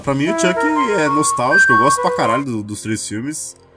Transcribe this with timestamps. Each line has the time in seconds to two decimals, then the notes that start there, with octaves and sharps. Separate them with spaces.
0.25 E4
0.55 A#4
0.76 C6
0.89 A#4
1.06 C#6
1.51 G6
1.69 C#6
1.97 B4
2.23 C6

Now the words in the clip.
Pra mim o Chuck é nostálgico, eu gosto pra caralho do- dos três filmes.